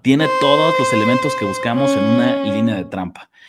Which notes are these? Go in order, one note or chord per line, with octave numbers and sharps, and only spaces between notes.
C5
C#4